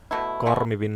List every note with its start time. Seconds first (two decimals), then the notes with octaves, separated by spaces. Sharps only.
0.11 B2 A3 E4
0.46 B2 A3 E4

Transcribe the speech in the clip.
Karmivin